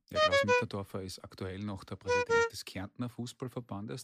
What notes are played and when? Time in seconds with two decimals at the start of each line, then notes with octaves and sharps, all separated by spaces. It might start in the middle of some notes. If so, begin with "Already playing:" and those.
0.15 D#5
0.31 C#5
0.47 B4
2.07 B4
2.29 A#4